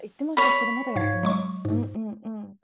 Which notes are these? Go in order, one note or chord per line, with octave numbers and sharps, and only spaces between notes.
C#5 B5
G#2 F5 G#6
F#3 G#3 C#6
G#2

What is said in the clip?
言ってましたし、それまだやってます。うんうんうん。